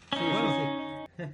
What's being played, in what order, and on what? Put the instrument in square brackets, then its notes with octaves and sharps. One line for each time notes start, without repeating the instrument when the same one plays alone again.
[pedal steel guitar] C#4 D#4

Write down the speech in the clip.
Sí, bueno, sí, sí.